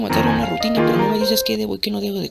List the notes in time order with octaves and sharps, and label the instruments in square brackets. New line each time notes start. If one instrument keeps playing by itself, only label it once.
[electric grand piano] F2 D#3 C4 [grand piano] A#5
[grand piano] G#5
F5
D#5
[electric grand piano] D#3 A#3 F4 [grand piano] G#4
[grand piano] A#4
C5